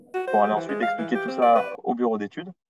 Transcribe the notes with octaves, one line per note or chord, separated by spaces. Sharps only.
F#4
C5
G4
E3
G#3
F5
E3
G4
C4
D5
B4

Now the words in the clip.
pour aller ensuite expliquer tout ça au bureau d'études